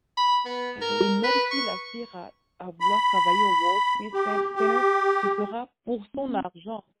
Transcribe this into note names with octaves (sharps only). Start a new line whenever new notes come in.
B5
B3
A#4
B4
C#6
B5
G4
G4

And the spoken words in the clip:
Mhm. Et même s'il aspire à, à vouloir travailler au Wall Street Center, ce sera pour son argent,